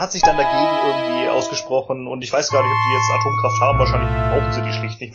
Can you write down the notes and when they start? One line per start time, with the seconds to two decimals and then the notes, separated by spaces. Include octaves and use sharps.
0.23 E4 D#5 G#5
2.51 A2 A5 C6 C#6
3.72 B1 A3 F4 E5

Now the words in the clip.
hat sich dann dagegen irgendwie ausgesprochen und ich weiß gar nicht, ob die jetzt Atomkraft haben. Wahrscheinlich brauchen sie die schlicht nicht,